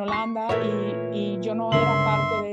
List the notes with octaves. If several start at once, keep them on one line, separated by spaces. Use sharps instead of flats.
C#6 C7
A#2 E3 A3 A#4 C#5 E5
G1 C#2 C#3 C#4 A#4 E5 C6 F#7